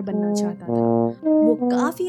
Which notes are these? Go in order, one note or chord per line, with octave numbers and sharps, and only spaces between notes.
G#3
A#2
D#4
B3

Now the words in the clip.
बनना चाहता था। वो काफ़ी